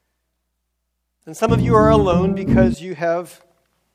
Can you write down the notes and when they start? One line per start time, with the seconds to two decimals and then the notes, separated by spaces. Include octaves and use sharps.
1.49 B1 F2 C3
1.78 D2 G2
2.12 F1 F3 F#3
2.27 G3
2.47 C2 A#2 C#3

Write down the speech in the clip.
And some of you are alone because you have